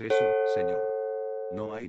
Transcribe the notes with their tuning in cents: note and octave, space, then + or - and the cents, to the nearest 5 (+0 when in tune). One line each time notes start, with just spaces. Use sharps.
A4 +0 C#5 -40 F#5 +10